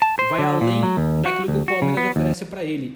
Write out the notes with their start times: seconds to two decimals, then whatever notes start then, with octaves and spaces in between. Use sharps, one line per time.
0.02 A5
0.19 C5
0.39 D3
0.61 A#2
0.83 F#3
0.97 D#2
1.26 F#4
1.48 D2
1.68 F#4
1.82 C#3
1.97 B3
2.16 D#2